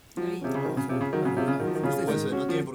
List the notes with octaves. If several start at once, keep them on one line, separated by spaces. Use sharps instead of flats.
F3 F#3
C3 C#4 F4 G#4
C#3
D#3 F#3
C#3
C3 C#4 F4 G#4
C#3
D#3 F#3
C#3
C3 C#4 F4 G#4
C#3
D#3 F#3
F3
D#3
C#3 C#4 F4 G#4
D#3 G#3
C#4 F#4
F3